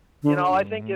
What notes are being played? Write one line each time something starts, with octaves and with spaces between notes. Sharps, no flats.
D3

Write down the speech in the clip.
You know, I think Mhm.